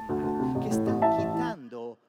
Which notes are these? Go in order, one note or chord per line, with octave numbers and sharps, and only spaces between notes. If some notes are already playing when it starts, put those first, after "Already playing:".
Already playing: A5
D2
D2
C3
A1
A2
A1
E3 E5 A5
A1
E3